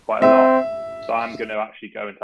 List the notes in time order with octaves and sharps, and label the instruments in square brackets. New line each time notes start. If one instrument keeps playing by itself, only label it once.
[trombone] C4 [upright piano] E5